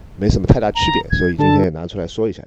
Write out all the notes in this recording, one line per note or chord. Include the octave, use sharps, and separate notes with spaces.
A#5
G#6
D3 D4 A4 A5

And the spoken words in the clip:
没什么太大区别，所以今天也拿出来说一下。